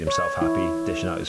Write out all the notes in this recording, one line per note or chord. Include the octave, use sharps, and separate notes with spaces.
C#5
E4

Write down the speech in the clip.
himself happy dishing out his